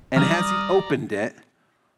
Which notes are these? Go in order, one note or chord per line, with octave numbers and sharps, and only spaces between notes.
D#3 E3 F#3 G3 D5 A#5 D#6 F6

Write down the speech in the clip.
And as he opened it,